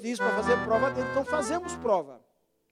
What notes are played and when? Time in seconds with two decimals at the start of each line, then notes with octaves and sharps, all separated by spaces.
0.19 G3 B4
0.37 E2
0.46 D5
0.55 B2
0.72 B2 C5
0.91 E2
1.00 C5
1.09 E2
1.27 E2 B4
1.38 G4
1.44 E2 A4
1.61 E2 F4